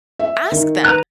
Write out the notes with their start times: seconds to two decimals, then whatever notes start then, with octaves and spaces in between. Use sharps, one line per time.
0.19 E5
0.52 D#3
0.85 B4 A#5 F#6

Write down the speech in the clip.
Ask them.